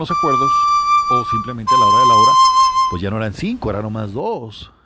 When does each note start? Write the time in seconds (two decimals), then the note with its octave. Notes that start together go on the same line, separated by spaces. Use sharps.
0.09 D6
1.67 C6